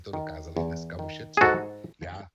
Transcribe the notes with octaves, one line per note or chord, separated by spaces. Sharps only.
D#3
E2
D#3
G#4
G#2 F#4 A4